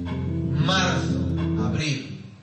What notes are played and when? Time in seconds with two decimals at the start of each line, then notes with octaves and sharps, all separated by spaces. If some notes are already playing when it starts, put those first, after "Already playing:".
Already playing: F2
0.11 C3
0.27 E3
0.44 F2
0.60 F2
0.76 C3
0.93 E3
1.09 F2
1.25 E3
1.41 E3
1.58 A2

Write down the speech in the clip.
marzo, abril,